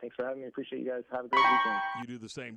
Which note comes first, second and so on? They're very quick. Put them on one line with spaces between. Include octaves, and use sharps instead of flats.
B5 C#6 A#5 G5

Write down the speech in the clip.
Thanks for having me. Appreciate you guys. Have a great weekend. You do the same.